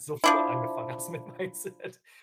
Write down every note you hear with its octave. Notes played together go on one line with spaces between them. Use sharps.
F3 D4 E4